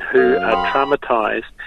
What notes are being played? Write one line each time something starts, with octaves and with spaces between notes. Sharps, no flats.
F#2 A4 F5
G5 B5 C6 D#6